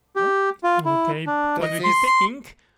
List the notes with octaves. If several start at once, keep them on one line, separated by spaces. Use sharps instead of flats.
G4
F4
E4
D4
D#5
C6
C6